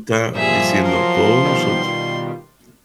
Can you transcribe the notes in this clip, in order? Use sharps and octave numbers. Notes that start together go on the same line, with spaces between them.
G2 A#2 F3 G3 G#4 E5
F#3 A#4 C6
B2 D#3 G3
F4